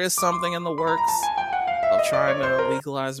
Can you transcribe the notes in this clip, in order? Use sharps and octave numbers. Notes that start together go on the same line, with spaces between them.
D6
C6
B5
A#5
A#5
A5
G#5
G5
F#5
F5
E5
D#5
D5
C#5
C5
A#4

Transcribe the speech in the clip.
is something in the works of trying to legalize